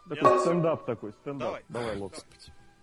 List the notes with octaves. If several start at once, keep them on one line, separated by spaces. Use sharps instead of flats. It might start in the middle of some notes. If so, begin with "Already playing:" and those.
F#4 C#5 D#5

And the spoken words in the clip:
Я Такой засек. стендап такой, стендап. Давай. Давай, Лок.